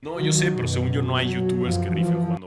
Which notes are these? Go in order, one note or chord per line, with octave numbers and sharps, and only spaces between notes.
D#3 F#3
F#2 B2
F#3
F#2 F3
E3 F3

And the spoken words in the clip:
No, yo sé, pero según yo no hay youtubers que rifen jugando